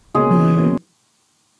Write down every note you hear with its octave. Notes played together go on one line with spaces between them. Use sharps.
C#2 B2 G#3 A#3 C#4 G#4
B2 A#3 C#4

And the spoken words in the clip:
mh, hm,